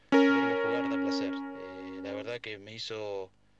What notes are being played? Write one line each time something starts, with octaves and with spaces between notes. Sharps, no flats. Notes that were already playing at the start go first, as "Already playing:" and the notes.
C#4 A#4